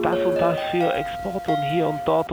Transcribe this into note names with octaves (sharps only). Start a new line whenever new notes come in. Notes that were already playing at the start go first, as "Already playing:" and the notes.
Already playing: A#3 F4 G#4
C#5
D#5
G5
F5
F5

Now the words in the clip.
das und das, für Export und hier und dort.